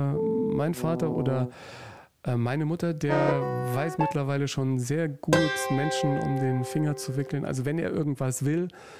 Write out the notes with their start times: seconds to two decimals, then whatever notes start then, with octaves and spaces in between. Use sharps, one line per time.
0.14 A4
0.75 B2
3.09 F3 D#4
3.28 B4
3.40 F#4
3.99 C#5 A5
5.33 G4 C5 G6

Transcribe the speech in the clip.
mein Vater oder äh, meine Mutter. Der weiß mittlerweile schon sehr gut, Menschen um den Finger zu wickeln. Also wenn er irgendwas will,